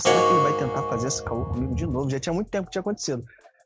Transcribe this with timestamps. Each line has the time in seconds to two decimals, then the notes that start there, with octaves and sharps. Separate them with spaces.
0.05 G#2 A#3 F#4 C#5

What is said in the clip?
Será que ele vai tentar fazer esse caô comigo de novo? Já tinha muito tempo que tinha acontecido.